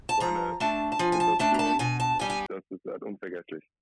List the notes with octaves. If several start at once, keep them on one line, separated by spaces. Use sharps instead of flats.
A5
F3 A#5
A3 D4 A5
A5
F3 G#5
G#5
A5
A3 D4 A5
A#5
A5
B2 G#5
A5
G3 B3 G#5
G#5